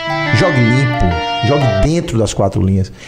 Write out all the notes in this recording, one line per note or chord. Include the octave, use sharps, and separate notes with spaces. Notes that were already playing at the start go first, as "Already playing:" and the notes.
Already playing: E4
G5
D4
F5
A#4
G4 E5